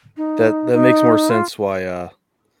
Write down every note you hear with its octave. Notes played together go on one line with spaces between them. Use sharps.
D#4
D#4
F4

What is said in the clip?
that that makes more sense why uh